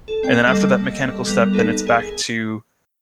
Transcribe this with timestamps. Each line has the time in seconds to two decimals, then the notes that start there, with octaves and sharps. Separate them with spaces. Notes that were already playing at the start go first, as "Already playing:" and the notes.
0.08 A4
0.23 C4 D5 G5
0.47 G3 A#3 A4 D#5
1.26 G3 B3 A#4
1.53 B3 D#4 A4
1.87 G#4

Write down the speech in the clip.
and then after that mechanical step, then it's back to